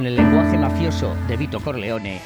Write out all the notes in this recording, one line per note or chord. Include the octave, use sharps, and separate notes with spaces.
F2 A2 D4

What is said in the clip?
en el lenguaje mafioso de Vito Corleone,